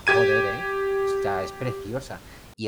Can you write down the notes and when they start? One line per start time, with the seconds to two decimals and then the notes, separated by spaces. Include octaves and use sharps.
0.07 G4 G#6 D#7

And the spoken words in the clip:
joder, ¿eh? O sea, es preciosa. Y